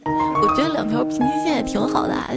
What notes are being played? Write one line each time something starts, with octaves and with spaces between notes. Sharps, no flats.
D#3 A#5
C6
D#3 C#6
D#6
D#3
D#3
D#3 G#5
C4
D#3 G#4
C4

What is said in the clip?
我觉得两条平行线也挺好的啊。